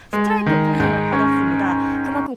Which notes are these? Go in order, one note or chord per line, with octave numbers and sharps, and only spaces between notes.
G#3
D#3
G#2
C#4